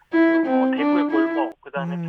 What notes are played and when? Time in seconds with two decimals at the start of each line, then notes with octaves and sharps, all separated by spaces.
0.13 E4
0.46 C4
0.78 D4
1.11 E4